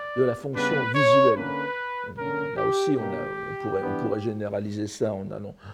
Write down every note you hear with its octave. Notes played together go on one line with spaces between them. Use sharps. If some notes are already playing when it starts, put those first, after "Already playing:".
Already playing: D5
C#3 G3 B3 D4 B4
C#5
D3 A#3 C#4 B4
D3 A#3 C#4 A#4
G4
B2 A#3 D4 G4
E3 B3 D4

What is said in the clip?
de la fonction visuelle. Euh, là aussi, on, pourrait, généraliser ça en allant